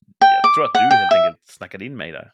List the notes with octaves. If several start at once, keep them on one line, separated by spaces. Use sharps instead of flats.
G5
D6
F#5
G5
E5